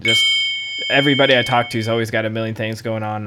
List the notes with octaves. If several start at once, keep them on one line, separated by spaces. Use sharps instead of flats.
C#7 G7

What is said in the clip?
Just everybody I talk to has always got a million things going on.